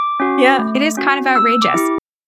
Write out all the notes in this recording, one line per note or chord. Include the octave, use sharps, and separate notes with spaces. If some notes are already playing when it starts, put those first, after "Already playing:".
Already playing: D6
C#4 F#4
A3
C#4 F#4
B3 E6
D6
E4 G4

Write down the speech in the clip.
Yeah. It is kind of outrageous